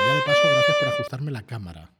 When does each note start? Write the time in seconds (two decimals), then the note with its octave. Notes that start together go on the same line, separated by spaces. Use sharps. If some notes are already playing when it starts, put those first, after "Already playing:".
Already playing: C5
0.29 D5